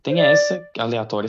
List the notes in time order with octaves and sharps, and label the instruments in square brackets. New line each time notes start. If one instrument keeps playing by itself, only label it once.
[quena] C5
D5